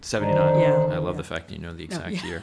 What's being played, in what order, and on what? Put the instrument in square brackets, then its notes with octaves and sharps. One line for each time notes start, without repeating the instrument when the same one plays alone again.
[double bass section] D3 D#3 [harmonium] D4 D#4 [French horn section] C5